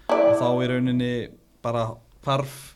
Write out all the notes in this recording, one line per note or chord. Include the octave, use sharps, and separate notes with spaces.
E4 D5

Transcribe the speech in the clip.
Og þá er rauninni bara hvarf